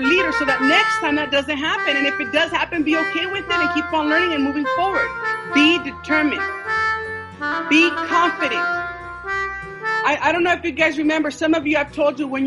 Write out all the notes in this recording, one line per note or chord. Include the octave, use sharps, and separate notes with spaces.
A#4
C5
A#4
A4
A4
G4
G4
F4
A4
C5
A#4
A4
F4
F4
G4
A4
D4
E4
D4
E4
G4
G4
F4
F4
G4
A4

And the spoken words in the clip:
leader so that next time that doesn't happen. And if it does happen, be okay with it and keep on learning and moving forward. Be determined. Be confident. I, I don't know if you guys remember, some of you I've told you when